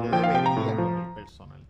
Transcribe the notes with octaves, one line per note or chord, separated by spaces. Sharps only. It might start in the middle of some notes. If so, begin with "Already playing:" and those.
Already playing: A#2
F3 G5
F5
C3 G5
A#5
A2
F3